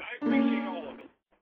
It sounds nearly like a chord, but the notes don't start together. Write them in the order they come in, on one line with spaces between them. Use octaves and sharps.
D4 A#3 C#4